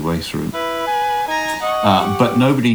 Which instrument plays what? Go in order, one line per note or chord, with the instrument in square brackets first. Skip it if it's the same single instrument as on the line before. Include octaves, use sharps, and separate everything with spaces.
[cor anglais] E4 [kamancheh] B4
[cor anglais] G#5
[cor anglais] D#4 [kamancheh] G#5 A#5
[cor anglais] D#5 [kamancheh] F#5 C#6
[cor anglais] G4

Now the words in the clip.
way through. Uh, but nobody